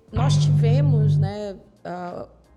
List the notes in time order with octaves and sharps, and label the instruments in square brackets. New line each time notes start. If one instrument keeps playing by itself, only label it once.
[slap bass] G1 G#2